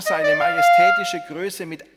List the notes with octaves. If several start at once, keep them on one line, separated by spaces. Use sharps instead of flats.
D#5
D5
F5
F5